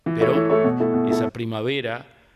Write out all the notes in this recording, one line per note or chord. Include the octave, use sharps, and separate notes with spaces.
E3
A3 E4 A4 C#5
E3
A3 E4 A4 C#5
B2
A3 E4 A4
B2
A3 E4 A4